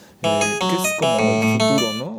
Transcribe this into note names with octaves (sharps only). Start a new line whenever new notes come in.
E3
G#4
F#3
D#5
E3
A2
A2
A3
D5